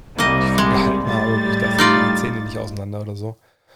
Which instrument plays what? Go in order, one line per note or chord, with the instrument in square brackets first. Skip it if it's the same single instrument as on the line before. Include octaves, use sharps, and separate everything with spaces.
[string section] C2 C3 G3 [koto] A#3 D#5
[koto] G#3
[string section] A2 G3 A6
[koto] D#4 F4 D5